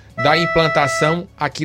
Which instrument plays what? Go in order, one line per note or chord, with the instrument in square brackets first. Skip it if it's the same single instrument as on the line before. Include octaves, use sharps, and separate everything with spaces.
[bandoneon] E5